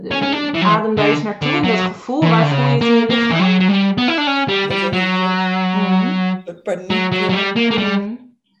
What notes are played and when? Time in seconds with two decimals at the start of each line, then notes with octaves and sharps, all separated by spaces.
0.11 C#4
0.23 C#4
0.32 D4
0.55 E3
0.62 F#3
0.68 E3
0.98 D3
1.42 D3
1.64 F#3
2.22 E3
2.43 D3
2.52 C#3
2.81 A#3
3.10 A#3
3.31 E3
3.39 F#3
3.60 F#3
3.68 G3
3.98 B3
4.08 E4
4.18 D4
4.27 C#4
4.49 G3
4.71 G3
4.93 F#3
6.90 F#3
7.12 F#3
7.30 F#3
7.34 G3
7.56 A#3
7.71 A#3
7.78 G3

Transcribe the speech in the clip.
adem daar eens naartoe in dat gevoel. Waar voel je het in je lichaam? Ja, zo hier. Mm. Paniek. Mm.